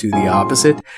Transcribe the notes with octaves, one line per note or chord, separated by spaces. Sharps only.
A#1 G#2 G3 C4 F4 G#5
C6